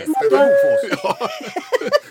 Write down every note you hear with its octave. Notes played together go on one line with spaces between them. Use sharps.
D#4
G5
A4
G4
C#5